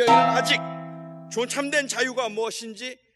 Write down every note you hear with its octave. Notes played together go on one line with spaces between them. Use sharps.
E3 C4 E4 F5 A#5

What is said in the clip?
여인은 아직 참된 자유가 무엇인지,